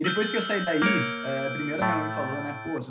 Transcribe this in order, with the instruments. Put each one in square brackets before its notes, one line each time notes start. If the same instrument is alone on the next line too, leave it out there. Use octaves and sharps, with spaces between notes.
[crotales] E6 F6 G6
[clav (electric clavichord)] A#3 C#5 [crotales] G6 D7
[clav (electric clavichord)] A2 A3 [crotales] A6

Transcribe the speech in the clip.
E depois que eu saí daí, é, primeiro a minha mãe falou, né, pô, você